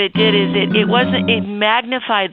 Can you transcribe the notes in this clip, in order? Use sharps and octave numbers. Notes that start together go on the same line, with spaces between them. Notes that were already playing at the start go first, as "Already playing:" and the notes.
F3 C4 D4 B4
F3 F#3 A3
G2 F#3 C#4 D#5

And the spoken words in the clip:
it did is it it wasn't it magnified